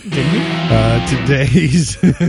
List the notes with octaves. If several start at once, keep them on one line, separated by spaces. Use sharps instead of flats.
E2 E3 F#3
F#2 E3 F#3
E2
F2
F2 D#3 F3
E2 E3 F#3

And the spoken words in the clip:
Didn't he? Uh, today's